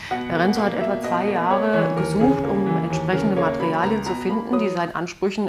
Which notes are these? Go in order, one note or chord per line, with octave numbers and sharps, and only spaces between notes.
B2 F#5
A#3
A#3
B2 E5
B2 D#5
A#3 D#5
A#3 C#5
E3 C#5
D#2 A#4
C#3 G#4
A#3
E3
D#2
C#3 A#4
A#3 C#5
F#3 B5
B5
C#2 A#5
B2 A#5
A#3 B5
F#3 D#6